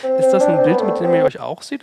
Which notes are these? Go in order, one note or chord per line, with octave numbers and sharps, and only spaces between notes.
C4
C4
D4
C4
B3
A3
C4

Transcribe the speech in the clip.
Ist das ein Bild, mit dem ihr euch auch seht?